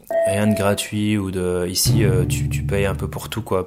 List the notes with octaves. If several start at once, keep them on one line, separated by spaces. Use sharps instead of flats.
E5
D2 A#2 C#3 D4